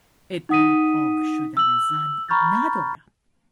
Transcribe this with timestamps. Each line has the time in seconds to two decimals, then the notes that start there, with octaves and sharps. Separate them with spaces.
0.49 D#4 F#5 D#6 B6 D#7
1.57 E6 F#7
2.29 A#5 B5 C#6 F6 G6 A6